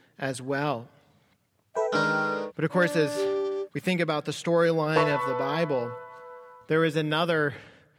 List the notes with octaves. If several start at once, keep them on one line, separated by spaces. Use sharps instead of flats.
A4 B4 E5 G5
D#3 G#3 D4 D#4 A#4 F6
D4
G4
B4 E5 A5 C#6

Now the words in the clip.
as well. But of course, as we think about the storyline of the Bible, there is another,